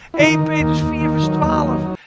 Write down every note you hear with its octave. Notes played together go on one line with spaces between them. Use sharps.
E4
D#3 D#4
D#3
D#2
D#2
D#3
F#3
D#2
F#3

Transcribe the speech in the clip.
1 Petrus 4 vers 12.